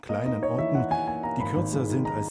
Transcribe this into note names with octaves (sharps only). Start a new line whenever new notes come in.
A#3 D#5
D#4 D#5
D#4 C#5
E3 E5
D#4 F#5
E3 G#5
A#3 G#5
A#3 A#5
G#1 B5
G#1
G#3
D#3
D#3 A#5